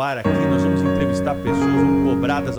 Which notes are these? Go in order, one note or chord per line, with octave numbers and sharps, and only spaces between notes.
F#2 D#3 C#5
C#5
F#2 C#3 A#4
G#4
A#4
C#5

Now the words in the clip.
ar aqui, nós vamos entrevistar pessoas, vamos cobrar das